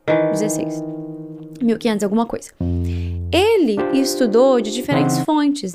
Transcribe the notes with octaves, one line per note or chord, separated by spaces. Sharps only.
D#3 E3
F2
D4 F4 G4 C5
C#3 E3 C4 D#4 F#5 C6